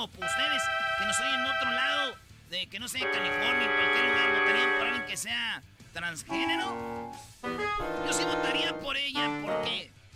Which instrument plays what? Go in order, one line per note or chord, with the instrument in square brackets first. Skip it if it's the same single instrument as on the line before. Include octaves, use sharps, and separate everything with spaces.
[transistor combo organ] E5 G5
[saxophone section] G2 G3 F#4 G#4 C#5
[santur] C#4 G5 A5 [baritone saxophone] E4
[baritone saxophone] A#2
[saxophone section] E2 G3 B3
G#4
D#3 E3 D4 D#4 F4
D3 D4
D2 F#3 A#3 D#5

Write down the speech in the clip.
¿O por ustedes que nos oyen en otro lado, de que no sea de California, en cualquier lugar, votarían por alguien que sea transgénero? Yo sí votaría por ella, ¿por qué?